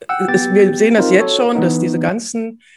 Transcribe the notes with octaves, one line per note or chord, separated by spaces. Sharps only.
F#5 G5 E6
B3 G4 G5 A6
C4 D#4 F4 A#4
F#4 A4 C#5
E3 B3 D#4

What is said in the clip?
es, wir sehen das jetzt schon, dass diese ganzen